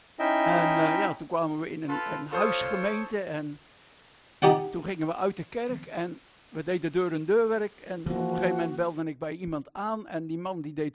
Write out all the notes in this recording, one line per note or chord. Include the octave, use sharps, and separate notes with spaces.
C#4 D#4 E4 D#5 E5 G5
F4 A4 B4
F4 A4 C5 C#5 C#6 D#6
D#4 G4 D5 F#5
E3 F3 A#3 F#4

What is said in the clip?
En uh, ja, toen kwamen we in een, een huisgemeente en toen gingen we uit de kerk en we deden deur en deurwerk. En op een gegeven moment belde ik bij iemand aan en die man die deed